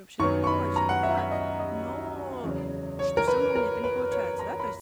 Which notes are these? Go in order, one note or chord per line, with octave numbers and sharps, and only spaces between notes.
F#2 D#3 F#3 B3 C#6
C#6
B5
A#5
F#5
E5
E5
D#5
D#5
E2 C#3 F#3
C#5
A#4
B4
A#4
B4
C#5
A#5
B5